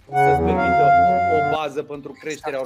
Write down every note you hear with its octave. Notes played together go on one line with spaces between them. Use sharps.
C#3 F#5
E2
F#3
F2 F5
D3
F2
F#3
F#2
D3